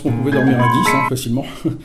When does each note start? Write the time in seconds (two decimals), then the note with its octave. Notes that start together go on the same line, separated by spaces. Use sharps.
0.07 A#2 D3
0.32 A3 F4 G#4 G6 G#6
0.47 G#2 A#3 F#5
0.60 B5 C6 G#6 C#7
0.85 G#3 A5 E6 B6 C#7 D#7